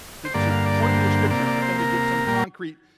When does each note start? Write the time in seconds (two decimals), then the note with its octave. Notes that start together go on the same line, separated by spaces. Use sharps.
0.25 C5
0.34 G2 D3 A#3 D5
0.51 F5
0.66 D5
0.83 C5
1.30 C3 A#3 D5
1.47 D5
1.62 C5
1.78 A#4
2.27 A#2 G3 A#3